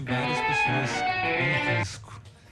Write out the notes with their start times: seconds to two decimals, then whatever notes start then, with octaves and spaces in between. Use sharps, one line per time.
0.09 B2
0.23 B3
0.37 A4
0.52 G#5
0.64 D2
0.83 A#2
0.95 F#5
1.07 F#4
1.24 E3
1.37 F3
1.53 D4
1.66 F3